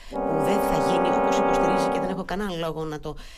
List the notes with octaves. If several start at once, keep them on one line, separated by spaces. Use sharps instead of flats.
C3 G3 A#3 B3 C#4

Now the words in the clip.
που δεν θα γίνει όπως υποστηρίζει και δεν έχω κανένα λόγο να, το,